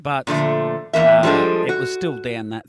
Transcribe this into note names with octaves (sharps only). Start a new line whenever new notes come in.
A#2 D3 F3 A3
E2 G#3 A#3 E5
F3 G3 G#3 D4 A4
F#4